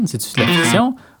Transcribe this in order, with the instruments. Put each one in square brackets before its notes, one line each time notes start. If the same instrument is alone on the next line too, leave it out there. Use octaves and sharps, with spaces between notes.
[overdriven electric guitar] A#2
F3
E3
A#2